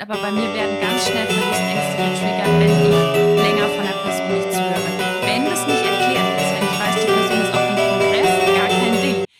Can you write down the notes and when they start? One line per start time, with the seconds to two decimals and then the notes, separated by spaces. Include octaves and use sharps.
0.13 G3
0.37 G2
0.59 G2
0.82 F#3
0.89 D5
0.97 C#5
1.06 G2 B4
1.29 F#3 A4
1.41 B4
1.52 F#2 C#5
1.75 D3
1.98 F#3
2.21 F#2
2.44 E2 B4
2.67 C#3 C#5
2.91 E3 D5
3.14 E2 E5
3.37 F#2 D5
3.60 D3
3.83 G3
4.06 F#2
4.30 G2
4.53 F#3
4.76 G2 C#5
4.99 F#3 B4
5.22 B2 B4
5.46 G3
5.68 B2 A4
5.84 G4
5.91 G3
5.99 F#4
6.15 F#2 D5
6.38 D3 C#5
6.61 G3 B4
6.73 C#5
6.84 F#2 D5
6.96 A4
7.07 B2 G4
7.30 G3 F#4
7.54 B2 D4
7.77 G3 E4
8.00 G2 E4
8.23 F#3 F#4
8.40 F#4
8.46 G2 G4
8.69 F#3 A4
8.92 G2 C#5